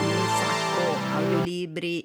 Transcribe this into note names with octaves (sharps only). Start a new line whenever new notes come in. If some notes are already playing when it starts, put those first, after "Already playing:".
Already playing: A2 E3 G3 A5 A#5 C6 D6
C3 E3 G3